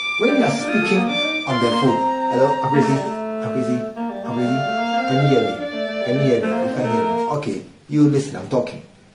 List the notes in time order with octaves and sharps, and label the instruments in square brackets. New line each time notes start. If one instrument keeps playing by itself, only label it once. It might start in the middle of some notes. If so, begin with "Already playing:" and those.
Already playing: [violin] D6
[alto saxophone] G3
A3
A#3
D4
[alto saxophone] F4 [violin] D#6
[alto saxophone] A4
A#3
[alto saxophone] D4 [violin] D6
[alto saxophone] D#4
[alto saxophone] F4 [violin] C6
[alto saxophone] D4
A#3
C4
[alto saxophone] C4 [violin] A#5
[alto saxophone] A#3
A3
G3
A3
A#3
G3
A#3
[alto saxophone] G3 [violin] F5
[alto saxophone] A3
G3
A3
A#3
A#3
C4
D#4
D4
C4
D4
[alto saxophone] D4 [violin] D5
[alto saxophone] A3
A3
G3
A3
[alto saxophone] A3 [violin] C5
[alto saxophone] A#3
C4
D#4
[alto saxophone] A3 [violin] A#4
[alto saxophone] A3
A#3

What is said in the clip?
when you are speaking on the phone, hello, Akwesi, Akwesi, Akwesi, can you hear me? Can you hear me? You can't hear me. Okay, you listen, I'm talking.